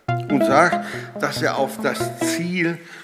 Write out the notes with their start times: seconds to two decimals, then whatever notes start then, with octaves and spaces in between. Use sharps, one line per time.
0.08 B2 F4 F5
0.30 G#3 F5
0.41 E4 E5
0.51 B2
0.72 G#3 F4 F5
0.94 B2
1.16 G#3
1.36 B2
1.58 A3
1.79 A3
1.96 E5
2.00 B2 F4 F5
2.21 B2 E4 E5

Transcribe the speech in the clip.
und sagt, dass er auf das Ziel